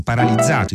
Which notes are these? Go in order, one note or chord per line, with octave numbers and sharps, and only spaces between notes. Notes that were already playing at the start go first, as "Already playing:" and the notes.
A2 E3 G3 F#5
E5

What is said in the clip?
paralizzato